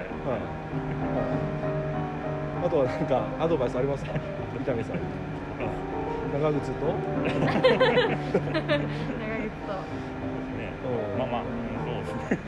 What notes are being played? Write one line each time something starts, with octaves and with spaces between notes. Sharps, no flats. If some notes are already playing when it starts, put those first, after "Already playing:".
Already playing: A#4
D#2 D#3
D#2 D#3
D2 C3 D#3
D2 C3 D#3 D5
D#5
D#2 D3 D#5
D#2 D3 D#5
D#2 D3 F#5
D#2 D3 D#5
F#2 D#3
F#2 D#3 D#5
C2 C3 D#3 C5
C5
C2 C3 D#3
D#2 D3
D#2 D3 D#5
D5
C2 C3 D#3 F#4
C2 C3 D#3
F#2 D3 F#4
F#2 D3
F#2 D#3 F#4
G4
F#2 D#3 A4
A#4
C2 C3 D#3
C2 C3 D#3
D#2 D3 G4
F#4
D4
D#2 D3 C4
D2 C3 D#3 C4
D2 C3 D#3 F#4
G4
D2 D3 F#4
D2 D3
D2 D3 A3
D2 D3 A#3
F#2 D#3
F#2 D#3 A#4
C2 C3 D#3
C2 C3 D#3 D5
G2 D#3
G2 D#3
D#5
C2 A#2 D5
A#4
C2 A#2 C5
D#2 D#3 A4
D#3 C5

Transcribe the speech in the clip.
はいはいあとはなんかアドバイスありますか？伊丹さんに、はい、長靴と？長靴と。そうですね。うん。まあまあ、うん、そうですね。